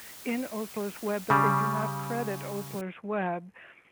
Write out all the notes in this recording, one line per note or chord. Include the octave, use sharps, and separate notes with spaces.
C#3 G3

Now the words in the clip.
in Osler's Web, but they do not credit Osler's Web.